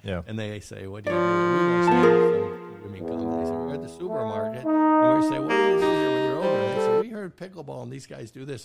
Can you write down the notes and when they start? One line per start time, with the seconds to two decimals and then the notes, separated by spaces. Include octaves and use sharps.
1.07 F3 C#5 D5
1.87 B3 A5
2.03 G#4 A#4
2.99 E2
4.08 A3
4.65 D#4
5.49 A#3 G4
5.82 D#4
6.42 G3 C5
6.75 A4